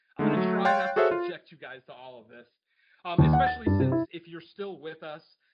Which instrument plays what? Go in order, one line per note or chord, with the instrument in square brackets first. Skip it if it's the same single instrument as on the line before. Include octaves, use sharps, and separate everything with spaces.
[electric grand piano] D3 G#3 A3 D#4
F#3 A3
C#5 F5 G5 C6 F#6 A6
F#4 G#4 A4 C5 C#5 E5
F4
[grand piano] D#2
F#5
A6
G2
C3
E4